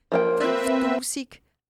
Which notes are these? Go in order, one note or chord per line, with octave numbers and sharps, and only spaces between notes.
F3 A#3 G5
C4 B4 E5